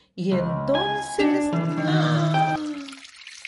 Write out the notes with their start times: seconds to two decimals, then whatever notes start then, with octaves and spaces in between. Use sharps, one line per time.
0.31 C#2
0.75 G#5
1.20 D4
1.53 E3
1.77 D#3
2.34 G5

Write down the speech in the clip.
y entonces ¡ah!